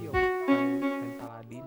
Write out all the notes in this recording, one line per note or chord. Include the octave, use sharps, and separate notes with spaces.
F#4
C#4
C#4